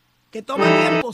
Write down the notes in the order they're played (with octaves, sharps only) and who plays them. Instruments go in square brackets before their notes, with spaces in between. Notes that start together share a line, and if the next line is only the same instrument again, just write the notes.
[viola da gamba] E3 D#4 A4 [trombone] G3